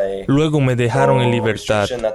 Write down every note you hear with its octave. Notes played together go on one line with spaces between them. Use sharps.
G#3 B4 C#5 F5 A#5
A5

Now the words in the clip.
Luego me dejaron en libertad,